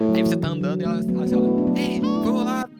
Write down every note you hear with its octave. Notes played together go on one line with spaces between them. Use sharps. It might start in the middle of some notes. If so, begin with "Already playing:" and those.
Already playing: A2
F#3
E3
D3
F#3
A3
F#3 B3
B3
B2 A3 D4
E4
D4
F#3 B3
B3
A3 D4
E4
A3 D4